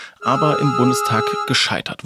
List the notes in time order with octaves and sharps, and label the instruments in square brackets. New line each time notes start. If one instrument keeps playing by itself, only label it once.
[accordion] G#4 E6 F6